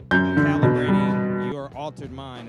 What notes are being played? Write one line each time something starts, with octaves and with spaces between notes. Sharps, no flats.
F#2 G6
D3
B2
G3